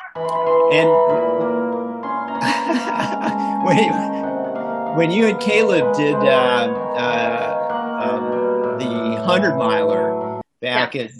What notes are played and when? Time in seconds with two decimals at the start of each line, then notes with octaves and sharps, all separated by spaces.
0.15 E3 B5
0.25 C6
0.35 B5
0.46 E3 C6
0.72 A#5
0.78 E3 B5
1.10 A#2 B5
1.41 A#3
1.72 A#3
2.03 C#4 C6
2.28 A#5
2.35 C#4 B5
2.66 A#3 A#5
2.76 B5
2.85 A#5
2.98 G#3 A#5
3.21 A#5
3.29 G#3 A5
3.60 C#3 G#5
3.92 D#3 G5
4.23 C3 F#5
4.44 F#5
4.55 A#3 F5
4.86 D#3 F5
5.18 B3
5.49 D#3
5.80 G#3 B4
6.12 G#3 C5
6.21 B4
6.30 C5
6.44 B3 C#5
6.75 D#3
7.06 D#3
7.22 F5
7.38 D#3
7.69 A#3 F#5
8.00 B2
8.32 G3
8.63 A2
8.95 A2
9.26 E3
9.58 A3
9.89 F#3
10.21 A2